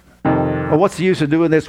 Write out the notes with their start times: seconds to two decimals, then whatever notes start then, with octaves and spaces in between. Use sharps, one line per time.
0.25 F2 C3 D#3